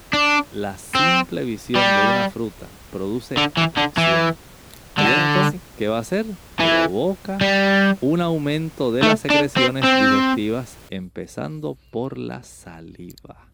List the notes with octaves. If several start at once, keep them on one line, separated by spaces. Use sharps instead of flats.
D4
C4
G3
D3
E3
D3
E3
D3
E3
G3
A3
D4
C4
C4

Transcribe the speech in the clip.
La simple visión de una fruta produce atracción. ¿Y esto qué va a hacer? Provoca un aumento de las secreciones digestivas, empezando por la saliva.